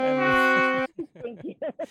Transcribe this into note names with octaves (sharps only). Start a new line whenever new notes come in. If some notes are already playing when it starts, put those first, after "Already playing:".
Already playing: C4
F#4